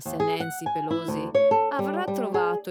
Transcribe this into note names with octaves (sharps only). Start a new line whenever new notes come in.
D#2
G#4
F#5
G#5
E4
D2
C#5
A4
G3
G3
G#4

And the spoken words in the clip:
se Nancy Pelosi avrà trovato